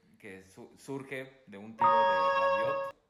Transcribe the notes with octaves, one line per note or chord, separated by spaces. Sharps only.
C#5 A#5 D#6